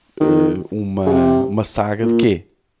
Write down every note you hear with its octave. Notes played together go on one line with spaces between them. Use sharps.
D#3
C#3
C3
A#2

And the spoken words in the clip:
uh, uma, uma saga de quê?